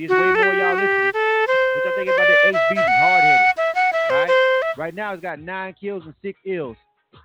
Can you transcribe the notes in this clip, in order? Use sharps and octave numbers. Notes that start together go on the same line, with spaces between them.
F#4
A4
G4
F#4
G4
A4
C5
C5
D5
E5
E5
F#5
E5
F#5
E5
C5
C5
E5